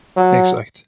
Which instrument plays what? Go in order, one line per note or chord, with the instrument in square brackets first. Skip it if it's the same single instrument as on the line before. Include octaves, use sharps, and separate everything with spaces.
[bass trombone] F#3